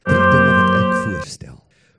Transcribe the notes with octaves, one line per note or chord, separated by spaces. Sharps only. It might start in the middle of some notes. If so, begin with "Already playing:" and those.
F#2 A#3 G4 C5